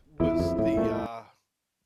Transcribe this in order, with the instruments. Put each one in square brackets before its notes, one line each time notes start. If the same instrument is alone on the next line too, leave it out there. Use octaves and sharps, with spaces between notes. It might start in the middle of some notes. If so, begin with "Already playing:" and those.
[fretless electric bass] E2 [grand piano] E4
[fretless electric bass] F2 [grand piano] E4
[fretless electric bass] A2 [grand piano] E4
[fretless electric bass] A#2 [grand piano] A3